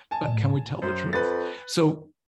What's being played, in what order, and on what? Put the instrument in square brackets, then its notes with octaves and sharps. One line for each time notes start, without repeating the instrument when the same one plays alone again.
[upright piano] G#5 A5
[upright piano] F#2 [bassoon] C5
[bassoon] F2 [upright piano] B4 A6